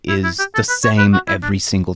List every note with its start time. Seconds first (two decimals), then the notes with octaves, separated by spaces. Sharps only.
0.09 E4
0.24 E4
0.39 G4
0.54 A4
0.69 B4
0.84 C#5
0.98 B4
1.13 F#4
1.28 E4
1.43 D4